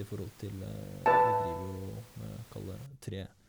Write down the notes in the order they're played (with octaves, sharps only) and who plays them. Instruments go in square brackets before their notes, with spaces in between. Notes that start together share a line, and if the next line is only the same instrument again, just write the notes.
[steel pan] B4 E5 A5